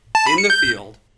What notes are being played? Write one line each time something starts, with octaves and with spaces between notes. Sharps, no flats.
A5
B5
C#7
G6